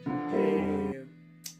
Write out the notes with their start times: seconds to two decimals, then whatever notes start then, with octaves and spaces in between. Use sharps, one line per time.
0.06 D3 F3
0.31 G3 A#3 E4 A4
0.56 F2 G3